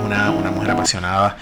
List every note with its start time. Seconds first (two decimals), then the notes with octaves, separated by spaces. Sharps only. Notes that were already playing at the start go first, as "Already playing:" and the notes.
Already playing: G#3 B3 F#4 G#4
0.16 C#4
0.26 E3 D#4
0.67 G#3 B3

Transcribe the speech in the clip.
una, una mujer apasionada